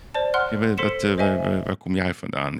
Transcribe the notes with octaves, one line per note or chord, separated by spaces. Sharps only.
C5 D5 A5
F#5 C6 F6 F#6
A4 C5 C6 B6 C#7 E7
C5 D#5 E5 G#5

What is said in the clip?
Ik zeg, "Wat- waar, waar- kom jij vandaan?